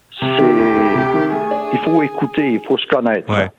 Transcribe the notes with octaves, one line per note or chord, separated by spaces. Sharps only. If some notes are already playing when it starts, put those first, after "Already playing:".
C3 G4
D#3
D2
D2
C3
D#3
A3 G#4
D4